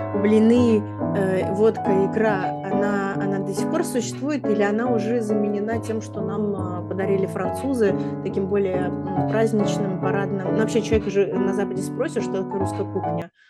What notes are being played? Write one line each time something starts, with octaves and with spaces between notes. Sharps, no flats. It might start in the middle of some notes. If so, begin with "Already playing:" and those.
Already playing: G#2 C#5 E5 F#5
G#3 D4
G#2
E3 B3 D4
G#2 E5 G#5
F#5
E3 B3 D4 E5 G#5
D3 F#5
G#5
D5 F#5
G#3 B3 D4 D5 F#5
D3
G#3 B3 D4
B2
A3 C#4
B2 D5 F#5
A3 C#4 C#5 E5
G#2
E3 A3
G#2
E3 A3
F#2 E5 G#5
D3 G#3 C#4
F#2
D3 G#3 C#4
G#5
C#3 D5 F#5
E3 G#3 D4 C#5 E5
C#3 A4 C#5
E3 G#3 D4 B4 D5
D3
F#3 B3
D3
F#3 B3
A5
G#2 E5 G#5
G#5
E3 A3 D5 F#5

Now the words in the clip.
блины, э, водка, икра, она, она до сих пор существует или она уже заменена тем, что нам а, подарили французы, таким более праздничным, парадным? Ну, вообще человек же на Западе спросит, что такое русская кухня,